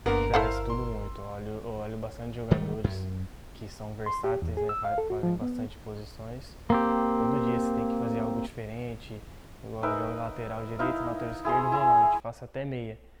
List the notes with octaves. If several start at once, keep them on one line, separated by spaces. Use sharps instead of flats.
G1 D3 A#3 B3 A#4
E4 A4 C5 F5 F#5 E6
C6
E1 D#3 G3 A3
F#2
C6
G4
E2
G#4
E6
F5
A4
F#4
F3
B3
A#3 C4 G4
D#4 A#4 B4 E5
D#4 E4 F5
E4 G#4 A#5 C6
E4 G#5 A#5